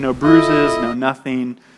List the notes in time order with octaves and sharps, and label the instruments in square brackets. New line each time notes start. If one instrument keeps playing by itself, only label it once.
[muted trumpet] E4 [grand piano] F4 [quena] A4 [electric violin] D#5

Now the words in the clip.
No bruises, no nothing.